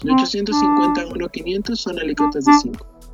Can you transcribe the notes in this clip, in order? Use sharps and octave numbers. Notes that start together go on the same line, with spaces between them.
C4
D4
D4
D4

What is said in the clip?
De 850 a 1 a 500 son alicotas de 5.